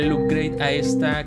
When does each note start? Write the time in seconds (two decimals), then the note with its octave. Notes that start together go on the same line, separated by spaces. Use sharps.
0.02 B2 G3 C4 A#4
0.39 A#4
0.52 B4
0.65 A#4
0.75 B2 G3 C4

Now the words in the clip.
el upgrade a esta